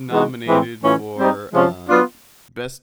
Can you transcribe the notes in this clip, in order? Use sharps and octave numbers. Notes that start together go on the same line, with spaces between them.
E3 G#3 B3 D#4 F#4
A2 E3 G#3 C4
A2 E3 A3 C#4 F4
G3 C4 D#4
C3 F3 G#3 C#4 F4
F#3 B3 D4 F4